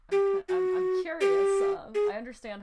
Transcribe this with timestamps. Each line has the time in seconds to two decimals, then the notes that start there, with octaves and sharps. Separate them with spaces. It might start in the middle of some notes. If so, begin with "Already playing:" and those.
0.12 G4
0.49 F#4
1.21 G4
1.95 G#4